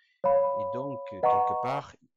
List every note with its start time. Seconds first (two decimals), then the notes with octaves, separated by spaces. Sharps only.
0.24 C#5 F5 B5
1.23 B4 D#5 F#5 A#5 C#6